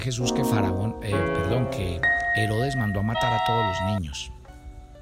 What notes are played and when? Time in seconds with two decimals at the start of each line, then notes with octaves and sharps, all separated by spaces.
0.21 A#3 C4 D#4 F#4
1.12 C#3 E3
1.48 C3
2.03 F5 A#6
3.15 E5 F#5 A#5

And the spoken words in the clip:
Jesús que Faraón, eh, perdón, que Herodes mandó a matar a todos los niños.